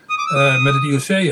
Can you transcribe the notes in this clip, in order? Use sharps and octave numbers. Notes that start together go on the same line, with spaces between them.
D#6
D6
E6
D#6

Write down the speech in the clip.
uh, met het IOC.